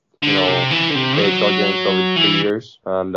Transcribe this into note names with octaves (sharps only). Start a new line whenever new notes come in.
D3
C3
E3
D3
C3
F#3
E3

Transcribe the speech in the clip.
you know, AHL games over three years, and.